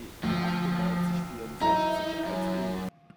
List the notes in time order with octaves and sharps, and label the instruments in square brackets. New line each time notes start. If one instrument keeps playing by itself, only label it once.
[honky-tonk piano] D2 [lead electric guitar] F3
[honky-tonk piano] E3 F#3 E4 [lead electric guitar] D#4 [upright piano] A#5
[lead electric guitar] F#2